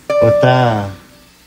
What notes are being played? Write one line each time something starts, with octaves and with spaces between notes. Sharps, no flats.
D5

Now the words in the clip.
botar